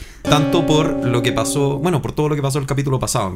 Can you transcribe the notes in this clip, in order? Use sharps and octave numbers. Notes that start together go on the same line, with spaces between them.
C3 C#4 G4 D5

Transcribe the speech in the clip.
Tanto por lo que pasó, bueno, por todo lo que pasó el capítulo pasado, en